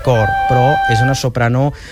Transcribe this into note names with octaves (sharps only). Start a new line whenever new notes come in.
G5